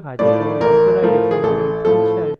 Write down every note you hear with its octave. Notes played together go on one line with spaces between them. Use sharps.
A2 F3 A3 D5
A1 A#4
A2 F3 A3 A#4
G#4
A1 A4
A2 F3 A3 A4